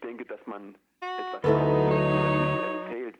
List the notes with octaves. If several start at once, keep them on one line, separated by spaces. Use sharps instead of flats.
F#4
D2 F#3 B3 D#4 E4 A4 B4
C#5